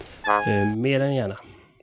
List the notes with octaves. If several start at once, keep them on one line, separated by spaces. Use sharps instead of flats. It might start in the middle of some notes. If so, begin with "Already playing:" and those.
A5
G#2 G#5